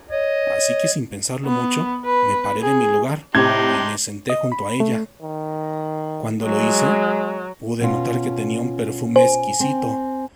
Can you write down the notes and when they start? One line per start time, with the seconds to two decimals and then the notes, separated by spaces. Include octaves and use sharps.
0.11 C#5 D#5
1.46 B3
2.05 B4
2.60 G#4
3.35 A2 C3 D4 D#4 G4 C6 G#6
4.30 D#5
4.52 B5
4.80 A3
5.22 D#3
6.43 F#3 G#3
7.80 B2 C#4 F4
9.16 C5 G#5
9.60 C4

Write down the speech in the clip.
Así que sin pensarlo mucho, me paré de mi lugar y me senté junto a ella. Cuando lo hice, pude notar que tenía un perfume exquisito